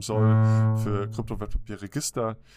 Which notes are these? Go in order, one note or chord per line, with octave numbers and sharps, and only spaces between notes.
A2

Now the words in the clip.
soll für Kryptowertpapierregister.